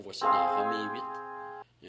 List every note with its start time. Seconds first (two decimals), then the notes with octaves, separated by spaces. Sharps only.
0.21 C4 G#4 F5 C6